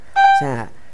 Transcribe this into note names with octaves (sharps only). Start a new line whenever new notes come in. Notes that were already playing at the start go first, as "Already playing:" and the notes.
G5